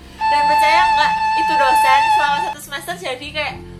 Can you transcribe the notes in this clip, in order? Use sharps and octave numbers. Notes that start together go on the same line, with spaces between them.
A5
A5